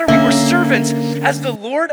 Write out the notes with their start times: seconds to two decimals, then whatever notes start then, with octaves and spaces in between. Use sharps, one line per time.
0.08 D3 A#3 C#4 E5